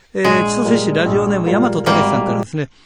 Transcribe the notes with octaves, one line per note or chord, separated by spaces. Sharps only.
A#1 G#3
A#2 G3 A#3 F4
A#1
A#2 G3 A#3 F4
G#1 G3 A#3
F3 G#3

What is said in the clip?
えー、千歳市ラジオネーム大和武さんからですね、